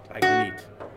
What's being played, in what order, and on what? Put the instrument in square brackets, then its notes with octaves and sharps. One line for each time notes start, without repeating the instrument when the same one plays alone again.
[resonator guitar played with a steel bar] F#4